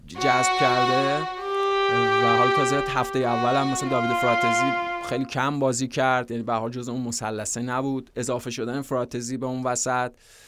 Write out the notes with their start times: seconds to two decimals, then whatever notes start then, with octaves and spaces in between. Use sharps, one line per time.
0.18 F#4
1.41 G4
3.25 F#4
3.87 F4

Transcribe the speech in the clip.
جذب کرده و حالا تازه هفته اول هم مثلا داوید فراتزی خیلی کم بازی کرد. یعنی به حال جز اون مثلثه نبود. اضافه شدن فراتزی به اون وسط.